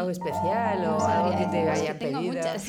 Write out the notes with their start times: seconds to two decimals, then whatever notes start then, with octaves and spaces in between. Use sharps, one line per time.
0.21 A#5
0.30 G2 F5 A5
0.65 A3 G5 A#5
0.99 G2 F5 A5
1.33 D#3 D#5 G5
1.68 A4 C5